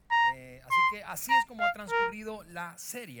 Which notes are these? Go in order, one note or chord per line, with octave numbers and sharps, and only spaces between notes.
A#5
C6
A#5
F5
A#4